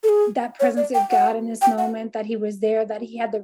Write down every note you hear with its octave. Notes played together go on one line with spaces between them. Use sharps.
A4
G#4
C#5
D5
G5
F#5
G5
F#5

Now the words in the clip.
that presence of God in this moment, that He was there, that He had the